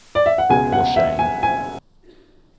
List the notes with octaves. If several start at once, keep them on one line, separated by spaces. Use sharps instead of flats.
D5
E5
F#5
C#2 B2 G#3 G#5
F#5
E5
G#5
G#5